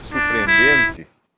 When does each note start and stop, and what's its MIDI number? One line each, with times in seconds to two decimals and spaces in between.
0.13 0.43 62
0.47 0.89 64